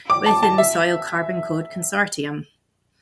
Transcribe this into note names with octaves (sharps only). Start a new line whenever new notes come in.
D6
A5
A5
E5